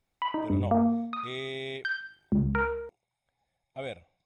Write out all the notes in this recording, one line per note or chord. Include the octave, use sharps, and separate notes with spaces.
B5
D#4
G2
A#3
D#6
G6
C#2
A#4